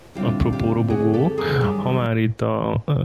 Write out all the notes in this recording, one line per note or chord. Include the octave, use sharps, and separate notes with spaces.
D3 G3 C4 E4 F4 G4
F4 G4
F#4 G#4
G4 A4
G#4 A#4
F#2 D#3 G3